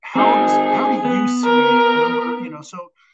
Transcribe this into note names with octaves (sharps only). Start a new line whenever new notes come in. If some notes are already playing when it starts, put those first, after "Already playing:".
C4 D#4 G#4
B3
A#4